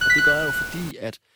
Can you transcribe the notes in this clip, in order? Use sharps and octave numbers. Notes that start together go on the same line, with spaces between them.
F#6
B6
F#6